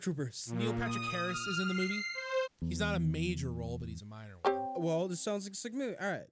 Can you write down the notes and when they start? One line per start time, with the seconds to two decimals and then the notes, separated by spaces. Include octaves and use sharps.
0.45 A#2
0.80 D#6
1.26 F6
1.66 C7
2.13 C5
2.62 E2
4.45 C4 G4 C#5